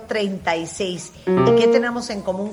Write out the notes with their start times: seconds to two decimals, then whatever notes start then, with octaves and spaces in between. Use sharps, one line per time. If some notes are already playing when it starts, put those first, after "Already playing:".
1.27 F#3
1.37 C3
1.47 A#3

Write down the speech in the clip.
36. ¿Y qué tenemos en común